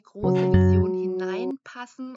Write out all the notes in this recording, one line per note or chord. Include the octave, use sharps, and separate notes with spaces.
C#3 F#3
F#2